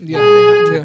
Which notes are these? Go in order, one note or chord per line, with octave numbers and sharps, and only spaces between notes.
G#4